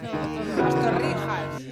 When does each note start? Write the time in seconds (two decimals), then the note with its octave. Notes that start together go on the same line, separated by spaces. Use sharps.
0.13 D#2
0.57 C#3 E3 B3 F#4
1.03 F#1